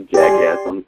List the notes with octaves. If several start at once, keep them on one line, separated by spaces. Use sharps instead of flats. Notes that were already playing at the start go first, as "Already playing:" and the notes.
G4 D5 G#5 C6